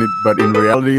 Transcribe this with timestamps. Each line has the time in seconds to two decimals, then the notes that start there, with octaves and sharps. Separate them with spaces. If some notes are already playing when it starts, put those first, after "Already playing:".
Already playing: E6
0.39 G4 A4 D#6
0.55 A4 B4 D#6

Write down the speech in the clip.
it. But in reality,